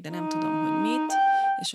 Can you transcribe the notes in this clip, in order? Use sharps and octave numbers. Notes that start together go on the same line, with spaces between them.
D#4
G5